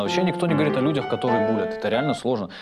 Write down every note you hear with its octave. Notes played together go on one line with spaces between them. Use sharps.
F3
G#2
G4
F#5
A3
F5